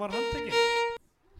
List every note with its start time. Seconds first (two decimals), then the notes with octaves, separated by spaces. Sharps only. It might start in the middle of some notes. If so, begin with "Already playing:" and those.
0.11 A#4
0.50 A#4